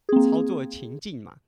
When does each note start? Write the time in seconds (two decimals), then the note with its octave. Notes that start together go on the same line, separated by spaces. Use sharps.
0.09 G#4
0.12 C4
0.16 A#3